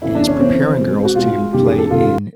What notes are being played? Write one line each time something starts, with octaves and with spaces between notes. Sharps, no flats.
F2 C#3 E3 E4
D4
C#4
F2 C#3 E3 C4
B2 G#3
F#4
B2 G#3 F4
F#2 D#3 G3 G4
G#4
A4
F#2 D#3 G3 F4